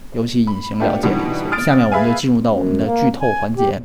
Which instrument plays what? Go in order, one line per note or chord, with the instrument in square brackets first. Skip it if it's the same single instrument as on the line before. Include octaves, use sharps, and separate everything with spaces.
[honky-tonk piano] B5
A3 B3 D4 F4 G4
B2 D3 E3 G3 D#4 F#4
D#6 F6 A6 D7
G#4 B4 E5 F5 G#5
[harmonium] F#2
A#3
G#5
G4